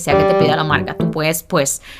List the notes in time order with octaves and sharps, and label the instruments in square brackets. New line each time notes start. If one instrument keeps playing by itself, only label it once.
[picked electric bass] F#1 E2 D3 [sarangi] G3
[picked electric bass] E1 E2 B2
G1 G2 F#3
E3 A3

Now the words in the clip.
sea que te pida la marca. Tú puedes pues